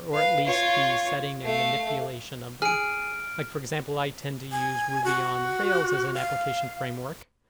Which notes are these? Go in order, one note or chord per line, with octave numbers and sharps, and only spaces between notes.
B4 F5
F4 C#5
A3 F5
G#4 F6 D7
G#5
F#4
F5